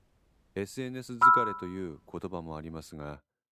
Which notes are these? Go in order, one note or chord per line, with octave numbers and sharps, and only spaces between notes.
B5 E6 F6